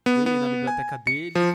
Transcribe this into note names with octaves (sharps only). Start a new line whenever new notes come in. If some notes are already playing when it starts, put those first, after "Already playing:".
B3
B3
G#5
C#7
F3